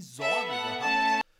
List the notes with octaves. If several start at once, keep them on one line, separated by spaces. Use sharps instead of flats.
B3 A4 E5
F#5
A3 C#4 A4 A5